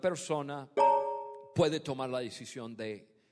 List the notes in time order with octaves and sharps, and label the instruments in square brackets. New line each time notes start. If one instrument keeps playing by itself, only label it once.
[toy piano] G#4 C#5 D5 A5 A#5